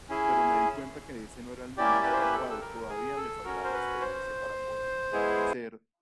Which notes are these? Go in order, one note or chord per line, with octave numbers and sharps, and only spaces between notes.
C#4 E4 G#4
A#3 C#4 E4 G4 D5
B4
C5
B4
A4
A4
A#4
G#4
A4
C#4 F#4 A#4
C5
B4
C5
G#3 B3 E4 G#4